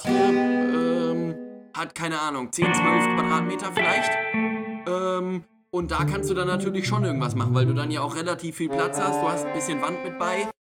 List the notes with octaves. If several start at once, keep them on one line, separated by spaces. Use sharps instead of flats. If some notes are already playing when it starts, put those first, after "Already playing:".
G#3 B3 G4
F3 A#3 D4 F#4
A4 E5 G5
A3
D2
D3
G4
F#4
G3
F4
B2
E5
D3
A2
B2
E4
C#3
D3
C4
A3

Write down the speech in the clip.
hier ähm, hat keine Ahnung, 10, 12 Quadratmeter vielleicht. Ähm, und da kannst du dann natürlich schon irgendwas machen, weil du dann ja auch relativ viel Platz hast. Du hast ein bisschen Wand mit bei